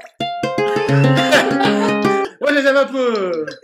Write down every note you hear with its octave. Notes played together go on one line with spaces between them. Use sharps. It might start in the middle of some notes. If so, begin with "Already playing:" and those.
F5
C5
G#4
A4
C#3
C4
F5
G4
C#4
G#3
D#5
G4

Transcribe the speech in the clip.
Moi, je les aime un peu